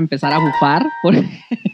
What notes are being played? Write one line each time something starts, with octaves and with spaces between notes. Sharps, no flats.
A#5
B5
A5
G5
A#5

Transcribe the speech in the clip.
empezar a bufar, porque